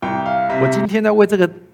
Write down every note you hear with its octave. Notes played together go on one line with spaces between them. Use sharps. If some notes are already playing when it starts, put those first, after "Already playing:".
C2 G5
F5
C3 E5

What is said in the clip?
我今天在为这个